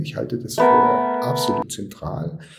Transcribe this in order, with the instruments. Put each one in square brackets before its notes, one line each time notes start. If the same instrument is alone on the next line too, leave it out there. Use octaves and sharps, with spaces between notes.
[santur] A3 B3 A#4